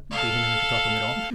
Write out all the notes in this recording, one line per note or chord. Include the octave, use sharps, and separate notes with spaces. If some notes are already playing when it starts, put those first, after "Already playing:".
A4 F5